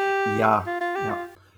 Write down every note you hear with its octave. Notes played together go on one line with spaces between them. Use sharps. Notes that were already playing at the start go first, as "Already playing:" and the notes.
Already playing: G4
F4
F4
G4
F4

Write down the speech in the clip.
Ja, ja.